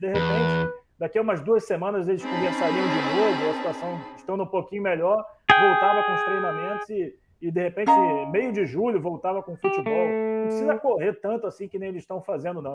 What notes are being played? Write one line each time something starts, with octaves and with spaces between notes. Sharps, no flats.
E2 B4
C4 C#4 D#4 G#4 A5 B5
G#4 G5
C#4 D#5 F5 A#5
G4
A3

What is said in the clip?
De repente, daqui a umas duas semanas eles conversariam de novo, a situação estando um pouquinho melhor, voltava com os treinamentos e, e de repente, meio de julho, voltava com o futebol. Não precisa correr tanto assim que nem eles estão fazendo, não.